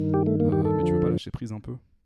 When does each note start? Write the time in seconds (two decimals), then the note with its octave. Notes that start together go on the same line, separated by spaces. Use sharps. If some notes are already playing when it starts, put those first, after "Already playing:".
Already playing: G2 D#3
0.14 G4
0.26 A3
0.40 A#3
0.52 G4
0.65 A4
0.79 F2 D3 F3